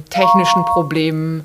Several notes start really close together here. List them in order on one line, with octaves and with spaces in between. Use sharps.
F5 A#5 C#6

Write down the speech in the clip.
technischen Problemen,